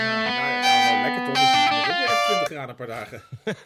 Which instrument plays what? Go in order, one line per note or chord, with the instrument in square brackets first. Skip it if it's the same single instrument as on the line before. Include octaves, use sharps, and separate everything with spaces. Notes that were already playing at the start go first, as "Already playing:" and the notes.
Already playing: [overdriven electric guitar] A3
B3
[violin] G5
[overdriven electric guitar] C4 [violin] G5
[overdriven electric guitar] D4
E4
D4
G4
F4
[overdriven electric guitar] D5 [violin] F5